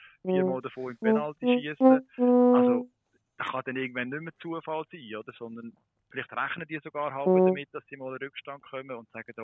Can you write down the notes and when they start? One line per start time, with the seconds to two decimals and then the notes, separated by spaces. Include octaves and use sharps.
0.26 F#3
1.04 A3
1.43 B3
1.81 C4
2.20 B3
7.26 F#3